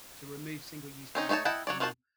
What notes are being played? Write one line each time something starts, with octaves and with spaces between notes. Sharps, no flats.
C4 C#4 D#4
A3 D#4 C5 C#5 A5
E4 D#5 F#5 G5 A5
F#3 C#5 D5
D#3 F4 F#4 C5 A5